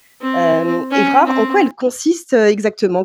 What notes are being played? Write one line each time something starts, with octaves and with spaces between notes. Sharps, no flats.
C4
C#4
C4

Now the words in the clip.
Evrard, en quoi elles consistent exactement?